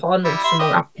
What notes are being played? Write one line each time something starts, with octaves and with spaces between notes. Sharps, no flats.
G3 E4
E5 B5 C6
G4 D#5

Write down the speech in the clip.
har nog inte så många.